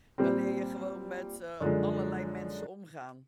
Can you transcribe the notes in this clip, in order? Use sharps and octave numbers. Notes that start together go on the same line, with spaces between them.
A#2 G3 C4
F#2 D3 F3 G#3